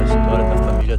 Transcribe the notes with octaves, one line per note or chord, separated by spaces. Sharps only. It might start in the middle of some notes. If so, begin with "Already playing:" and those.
Already playing: B1 B2 A3
A3
F#3
F#3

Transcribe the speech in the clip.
a história da família